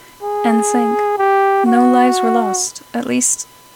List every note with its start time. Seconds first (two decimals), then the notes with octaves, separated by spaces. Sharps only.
0.23 G#4
1.18 G4
1.66 F#4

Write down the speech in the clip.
and sank. No lives were lost, at least,